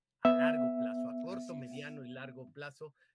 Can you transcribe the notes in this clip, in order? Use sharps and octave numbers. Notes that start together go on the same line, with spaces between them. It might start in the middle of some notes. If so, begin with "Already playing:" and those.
B3 E5